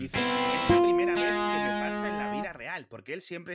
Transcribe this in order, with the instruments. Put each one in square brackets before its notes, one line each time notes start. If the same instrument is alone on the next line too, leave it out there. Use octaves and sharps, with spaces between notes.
[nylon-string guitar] B3 [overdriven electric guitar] C4 E4
[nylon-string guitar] F4
[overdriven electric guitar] G#3